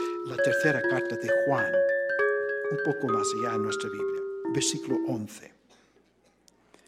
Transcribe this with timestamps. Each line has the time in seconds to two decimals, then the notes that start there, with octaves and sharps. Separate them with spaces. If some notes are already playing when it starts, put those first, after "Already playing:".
Already playing: F4 G#4 E6
0.38 C#5 G#6
0.51 G6
0.64 G#6
0.84 F4 G#6
1.28 C#5 A6
1.58 G#6
1.74 C#5
1.89 A6
2.09 G6
2.19 G#4 G#6
2.49 G#6
2.65 G#4
2.78 G6
3.09 G4 D#6
3.39 D#6
3.54 G4
3.70 F6
4.00 G4
4.45 E4
4.90 E4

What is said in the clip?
la tercera carta de Juan, un poco más allá en nuestra Biblia, versículo 11.